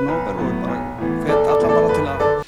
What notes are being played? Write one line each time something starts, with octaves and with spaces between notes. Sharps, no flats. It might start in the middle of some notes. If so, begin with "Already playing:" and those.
Already playing: B4
B1
A2 F#3 B3
B1
A2 E3 B3
B1 A4 D5
A4 D5
A2 E3 B3
A4 D5
F#1 B4
B4
D3 A4 D5